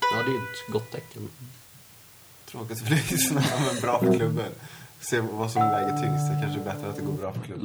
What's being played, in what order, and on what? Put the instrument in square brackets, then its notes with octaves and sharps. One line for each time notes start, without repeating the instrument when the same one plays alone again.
[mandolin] B4
[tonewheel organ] C4
E5
C#5
D5
F#3 G3 C4 F#4 A#4 E5
D#3
[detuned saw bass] D3 [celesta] F#5 E6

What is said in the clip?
Ja, det är ju ett gott tecken. Tråkigt för lyssnarna, men bra för klubben. Se vad som väger tyngst. Det kanske är bättre att det går bra för klubben.